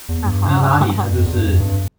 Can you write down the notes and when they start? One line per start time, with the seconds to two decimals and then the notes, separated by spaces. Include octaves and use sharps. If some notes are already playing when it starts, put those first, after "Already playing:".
0.09 E2
0.26 G2
1.09 F2
1.26 E2
1.35 G2
1.44 F2
1.60 G2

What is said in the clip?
啊，好那拉里他就是